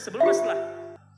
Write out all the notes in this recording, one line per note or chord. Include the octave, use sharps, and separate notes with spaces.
F4 G4 E5